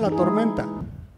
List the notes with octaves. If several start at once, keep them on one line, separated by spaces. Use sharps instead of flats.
E3
D#4
G#4
E4
G#3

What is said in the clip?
la tormenta.